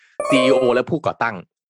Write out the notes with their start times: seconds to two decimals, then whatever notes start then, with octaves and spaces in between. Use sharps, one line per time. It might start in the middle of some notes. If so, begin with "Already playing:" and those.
0.20 D5
0.25 C#6
0.30 D#5
0.35 C5